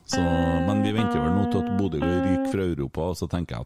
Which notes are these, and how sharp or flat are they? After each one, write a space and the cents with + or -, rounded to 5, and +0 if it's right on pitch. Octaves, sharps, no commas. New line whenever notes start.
C4 +10
A#3 +40
C4 +40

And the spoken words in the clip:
Så, men vi venter vel nå til at Bodø ryker fra Europa, og så tenker jeg